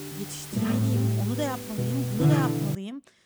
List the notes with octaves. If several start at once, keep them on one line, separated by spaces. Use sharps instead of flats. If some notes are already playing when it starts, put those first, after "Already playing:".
Already playing: D3 G4
D3
A2 G3
G4
B3
B2
D3 E3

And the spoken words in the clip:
yetiştirmeliyim, onu da yapmalıyım, bunu da yapmalıyım.